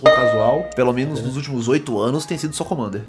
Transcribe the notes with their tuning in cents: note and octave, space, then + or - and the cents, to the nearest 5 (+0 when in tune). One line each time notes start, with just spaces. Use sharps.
D#5 -10